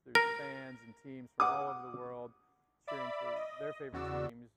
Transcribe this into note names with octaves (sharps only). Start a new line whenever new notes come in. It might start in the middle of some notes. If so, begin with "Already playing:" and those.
A#4 A#6
F#5 D6 D#6
D5 E5 B5
D#5
E2 C#3 F#4 D5 E6